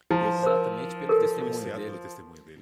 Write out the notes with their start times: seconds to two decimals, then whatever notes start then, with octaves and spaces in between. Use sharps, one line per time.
0.11 F3 E4
0.43 A#4 C5
1.09 A4 A#4